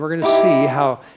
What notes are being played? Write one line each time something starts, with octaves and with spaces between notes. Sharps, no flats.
D#4 E4 G4 D6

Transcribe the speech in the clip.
we're going to see how